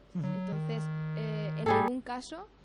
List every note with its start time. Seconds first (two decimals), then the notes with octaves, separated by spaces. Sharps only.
0.24 F#3
0.52 D#3
1.66 G#2 G3 G#4 A4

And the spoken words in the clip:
Entonces, eh, en ningún caso